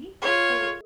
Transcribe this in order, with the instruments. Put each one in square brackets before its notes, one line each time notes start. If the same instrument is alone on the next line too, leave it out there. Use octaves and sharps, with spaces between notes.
[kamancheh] F4 C#5